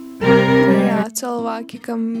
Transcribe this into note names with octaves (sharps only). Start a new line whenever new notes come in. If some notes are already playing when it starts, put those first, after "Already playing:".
C3 G3 A#4
G3 G#3